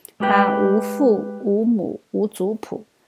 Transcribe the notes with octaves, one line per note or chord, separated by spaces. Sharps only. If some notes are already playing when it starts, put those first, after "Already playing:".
G#3 G4 B4 G5